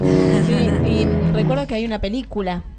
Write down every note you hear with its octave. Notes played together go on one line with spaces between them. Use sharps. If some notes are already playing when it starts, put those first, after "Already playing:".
Already playing: F#2
D#3 F#3
B2 D#3
E3 G#3
E2 E3 G#3
C#3 E3
A#2 C#3
B2 D#3
C#3 E3
E3 G#3
E3 G#3
D#3 F#3